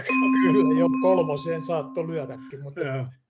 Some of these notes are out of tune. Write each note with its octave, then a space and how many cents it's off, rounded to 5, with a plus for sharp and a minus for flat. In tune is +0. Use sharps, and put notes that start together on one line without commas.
C4 +5
C4 +15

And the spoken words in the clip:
kyllä, jo kolmoseen saattoi lyödäkin, mutta joo